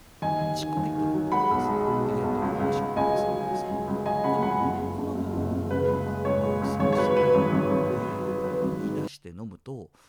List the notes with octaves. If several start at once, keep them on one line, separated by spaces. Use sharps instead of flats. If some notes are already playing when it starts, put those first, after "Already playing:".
D#2 D#5 G#5
D#2
D#3
D#2
D#3
F#3
G#3 F#5 B5
B1
G#3
B2
B2
B1
C#2
C#2
C#2
C#2 D#5 G#5
F#3
F#3
F#3
C#2
C#2
F#3 D#5 G#5
C#3 F#5 B5
C#2 F#5 B5
F#1
F#1
F#1
F#2
F#1
F#1
C#3 B4
C#2
G#3
C#2 C#5
G#3
C#2
G#1 C#5
C#5
F#3 B4
F#3 B4
G#1
G#1
G#1
F#3
F#3
F#3
F#3 B4
G#1
G#2